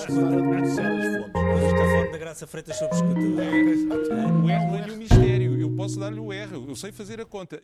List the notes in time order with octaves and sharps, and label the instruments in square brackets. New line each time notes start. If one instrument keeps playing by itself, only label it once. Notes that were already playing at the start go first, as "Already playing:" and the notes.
[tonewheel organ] C#3 F4 A#4
G#3 D#4 G#5
F2 G#4 A#4 C5 A#5
[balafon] D#5
F3
D#4
C#5
D#4
A#4
A3
E3
F5
[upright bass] B2 D#4